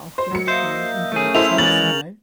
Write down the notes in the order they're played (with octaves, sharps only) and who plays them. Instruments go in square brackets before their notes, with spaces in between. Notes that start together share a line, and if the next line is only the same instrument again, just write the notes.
[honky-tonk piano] C5
F#3 C#7
[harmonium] A#3 D#5 E5 [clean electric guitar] C5 [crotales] G6
[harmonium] C#3 C#4 A#4 [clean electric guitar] A3 G#4
[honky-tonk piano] E4 A4 C5 [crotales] F7
[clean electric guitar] E3 G#3 [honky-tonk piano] A6 [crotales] F#7